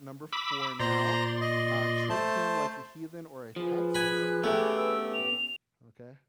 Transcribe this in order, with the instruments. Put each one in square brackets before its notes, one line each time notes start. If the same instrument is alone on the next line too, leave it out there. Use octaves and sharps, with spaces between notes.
[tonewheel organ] B5 D6 E6
[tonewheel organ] A#2 D5 C6 [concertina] C5 A#5
[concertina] D#5
A3 C5 A5
[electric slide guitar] F3 [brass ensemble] G#4 B4
[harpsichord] G#5 B5 [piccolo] F#6
[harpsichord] A3 [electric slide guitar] B3 C#4 G4
[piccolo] E6
F7